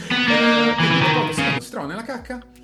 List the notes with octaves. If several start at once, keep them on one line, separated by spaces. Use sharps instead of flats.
B3
A#3
E3
E3
D#3
C#3